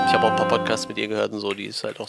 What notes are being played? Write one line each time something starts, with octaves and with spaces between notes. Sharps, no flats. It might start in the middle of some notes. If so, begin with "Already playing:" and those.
Already playing: G2 F3 C4 G5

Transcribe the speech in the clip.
Ich habe auch ein paar Podcasts mit ihr gehört und so, die ist halt auch